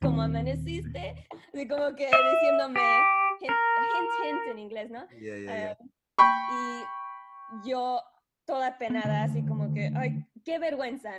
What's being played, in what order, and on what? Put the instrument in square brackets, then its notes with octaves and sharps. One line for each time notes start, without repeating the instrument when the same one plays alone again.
[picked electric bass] D#1 D#3 C4
[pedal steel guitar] E5
G4
A#4
[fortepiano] G5 B5 C#6
[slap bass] B3
D3 D#3 A3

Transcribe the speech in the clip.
¿Cómo amaneciste? Así como que diciéndome, hint, hint, en inglés, ¿no? Eh, y yo toda penada, así como que, ay, qué vergüenza,